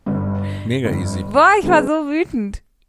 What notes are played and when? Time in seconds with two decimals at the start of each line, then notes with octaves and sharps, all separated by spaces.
0.06 G1 G2 D3 G3
0.85 G1 G2 D3 G3
1.62 D3 G3 B3 D#4 G#4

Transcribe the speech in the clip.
Mega easy. Boah, ich war so wütend.